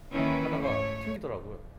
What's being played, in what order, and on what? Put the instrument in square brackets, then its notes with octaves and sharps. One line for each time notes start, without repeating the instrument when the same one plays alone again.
[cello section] D#3 E3 A#3 C#4 E4 B4
G#2 A3 C#5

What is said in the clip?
하다가 튕기더라고요.